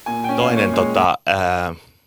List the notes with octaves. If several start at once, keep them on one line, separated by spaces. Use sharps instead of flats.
A#2 G#5
C#4 G5
F5
A#2
C#5
G#3